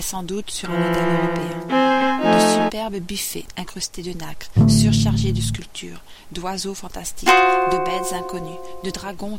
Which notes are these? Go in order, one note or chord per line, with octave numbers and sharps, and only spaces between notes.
E3 F3
C4 C5 G#5
F3 A3 D#4 G#5
A1 D3 A3
F4 F#4 C5 D#6